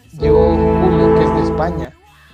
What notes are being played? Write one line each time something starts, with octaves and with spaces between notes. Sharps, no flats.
G#1 D#2 C3 E3 A3 A4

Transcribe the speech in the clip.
llegó Julio, que es de España.